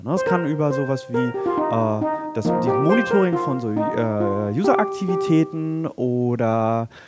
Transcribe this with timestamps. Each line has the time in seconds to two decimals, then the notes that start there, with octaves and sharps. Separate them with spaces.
0.17 C5
0.27 A#4
0.71 C5
1.14 A#4
1.34 G4
1.46 F4
1.58 D#4
2.02 D#4
2.45 F3 A#3 D#4
2.67 G4
2.89 C5
3.11 A#4
3.33 F4
3.77 D#4
4.20 F4
4.64 G4
5.08 G4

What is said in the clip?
Ne? Es kann über sowas wie äh, das Monitoring von so äh, User-Aktivitäten oder